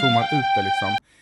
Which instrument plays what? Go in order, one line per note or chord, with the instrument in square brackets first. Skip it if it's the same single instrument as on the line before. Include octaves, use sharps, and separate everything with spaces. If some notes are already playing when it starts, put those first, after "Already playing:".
Already playing: [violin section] F5
G5